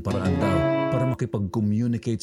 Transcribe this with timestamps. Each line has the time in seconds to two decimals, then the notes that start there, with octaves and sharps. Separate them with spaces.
0.10 B2
0.25 C#3
0.40 E4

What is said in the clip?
paraan daw para makipag-communicate